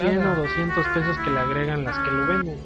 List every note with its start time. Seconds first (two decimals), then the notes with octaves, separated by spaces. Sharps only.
0.20 F4
0.44 G4
0.69 F#4
0.84 F4
1.01 F#4
1.18 E4
1.87 D4
1.91 C#4